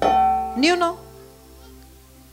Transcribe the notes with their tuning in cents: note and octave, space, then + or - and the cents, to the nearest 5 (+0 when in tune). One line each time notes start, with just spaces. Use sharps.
A3 +15 G5 -45